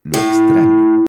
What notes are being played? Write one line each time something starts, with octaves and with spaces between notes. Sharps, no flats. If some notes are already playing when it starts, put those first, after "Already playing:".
A2